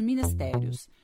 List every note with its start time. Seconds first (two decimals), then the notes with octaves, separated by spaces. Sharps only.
0.23 F2
0.53 B2